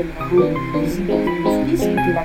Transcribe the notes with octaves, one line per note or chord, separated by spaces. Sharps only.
C3 D#6
D#3 B3 D4 D6
C3 C6
D#3 B3 D4
F3
G#3 C4 D#4
F3 B5
G#3 C4 D#4
C3
F3 G#3 C4
C3 G#5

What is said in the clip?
elle va rendre visite dans un hospice, qui était la